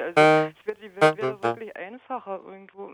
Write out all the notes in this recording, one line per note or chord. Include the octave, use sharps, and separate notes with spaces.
D#3
D#3
C3
A#2